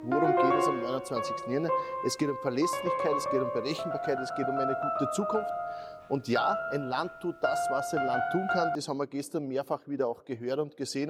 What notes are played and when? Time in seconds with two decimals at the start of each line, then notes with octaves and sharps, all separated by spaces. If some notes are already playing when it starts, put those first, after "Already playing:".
Already playing: D#4
0.12 F4 F5
0.24 F#4 F#5
0.37 C5 C6
0.50 C#5 C#6
1.16 C#5 C#6
1.68 C5 C6
2.62 C6
2.73 C#5 C#6
2.86 C5 C6
3.00 C#5 C#6
3.12 C#5 C#6
3.26 D5 D6
3.79 E5 E6
3.91 F5 F6
4.04 F#5 F#6
4.17 F5 F6
4.30 E5 E6
4.43 F5 F6
4.57 E5 E6
4.70 F5 F6
4.82 E5 E6
4.96 D#5 D#6
5.22 D#5 D#6
5.35 F5 F6
6.36 F6
6.39 E5 E6
7.44 F5 F6
7.97 F5 F6
8.14 F#5 F#6
8.49 F5 F6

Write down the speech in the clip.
worum geht es am 29. Jänner. Es geht um Verlässlichkeit, es geht um Berechenbarkeit, es geht um eine gute Zukunft. Und ja, ein Land tut das, was ein Land tun kann. Das haben wir gestern mehrfach wieder auch gehört und gesehen.